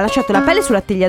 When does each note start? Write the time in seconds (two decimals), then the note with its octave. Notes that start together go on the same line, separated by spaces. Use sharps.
0.08 C#5
0.34 C#4